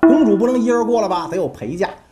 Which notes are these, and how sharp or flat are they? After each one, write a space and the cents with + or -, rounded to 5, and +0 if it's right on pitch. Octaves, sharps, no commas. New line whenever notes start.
E4 -10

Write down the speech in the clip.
公主不能一人过来吧，得有陪嫁。